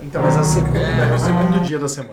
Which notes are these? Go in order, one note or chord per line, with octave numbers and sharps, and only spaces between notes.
B2 D3 D#3 F#3
C2 B2
B1 B2 G#3
E2 F3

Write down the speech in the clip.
Então, mas a segunda é, o segundo dia da semana.